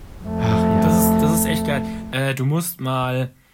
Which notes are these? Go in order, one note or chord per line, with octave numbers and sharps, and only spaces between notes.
F2 A3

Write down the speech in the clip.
Ach ja. Das ist, das ist echt geil. Äh, du musst mal